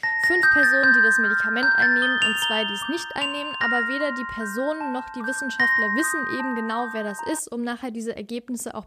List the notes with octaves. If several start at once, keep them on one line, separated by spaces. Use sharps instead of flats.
A5 A#6
A#6
D#6 G6
A6
C6 G6
F6
A#5 G6
A6
D#6 G6 G7
F7
A#5 G7
D6 G6
C6 F7
F6 A#6
C6
G6
A5
D6 G6
C6 A#6
D#6 G6
A5
D6 G6
A#5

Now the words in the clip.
fünf Personen, die das Medikament einnehmen und zwei, die es nicht einnehmen, aber weder die Personen noch die Wissenschaftler wissen eben genau, wer das ist, um nachher diese Ergebnisse auch